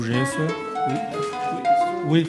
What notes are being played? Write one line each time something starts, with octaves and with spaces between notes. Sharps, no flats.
C#4
E4
A4
F#5
A#3
G#4
B3
F5
F4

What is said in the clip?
Jeff. Oui. Oui,